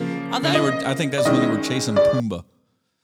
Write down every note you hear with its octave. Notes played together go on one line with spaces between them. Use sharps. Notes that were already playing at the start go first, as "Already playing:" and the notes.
Already playing: C#3 F3 A#3
D#5
D5
D#3 G#3 C#4 E4 D#5
D5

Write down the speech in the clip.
Although, When they were, I think that's when they were chasing Pumbaa.